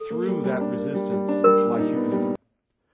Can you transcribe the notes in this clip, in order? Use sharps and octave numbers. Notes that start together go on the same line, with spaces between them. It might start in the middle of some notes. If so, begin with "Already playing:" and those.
Already playing: A4
A#3
G3
G3
D4
A#3
G3
G3
D4
G3 A#4
A#2
D#4
B3
G3